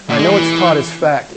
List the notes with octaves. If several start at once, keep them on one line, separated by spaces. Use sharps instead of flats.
A#2
G#3
E3